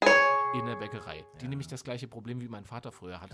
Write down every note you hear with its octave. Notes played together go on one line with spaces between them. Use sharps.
G#4 C#5